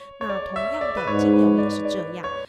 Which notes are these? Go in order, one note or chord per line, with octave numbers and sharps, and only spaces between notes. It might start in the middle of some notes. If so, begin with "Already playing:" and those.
Already playing: C#5
C#5
D5
E5
D5
B4
G#2 C#5
B4
D5
D5
C#5